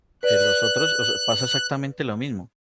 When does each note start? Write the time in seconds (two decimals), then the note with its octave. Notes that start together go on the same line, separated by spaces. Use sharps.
0.23 B4 D5 F#6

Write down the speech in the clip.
que los otros, pasa exactamente lo mismo.